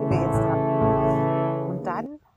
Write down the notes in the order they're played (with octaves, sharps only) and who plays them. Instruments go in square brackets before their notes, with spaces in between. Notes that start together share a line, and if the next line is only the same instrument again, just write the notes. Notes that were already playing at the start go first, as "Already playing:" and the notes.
Already playing: [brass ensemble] C#3 E3 A3
[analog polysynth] G#1 G#2
A1 A2
A1 A2
[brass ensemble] D#2